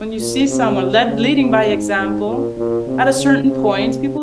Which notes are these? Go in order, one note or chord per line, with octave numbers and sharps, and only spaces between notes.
A#2
C3
C#3
C3
G#2
G#2
A#2
A#2
C3
C#3
C3
C3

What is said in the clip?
when you see someone led leading by example, at a certain point, people